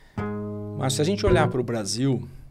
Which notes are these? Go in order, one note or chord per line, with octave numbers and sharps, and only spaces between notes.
G#2 G#3
A#2 F3 F#4 B4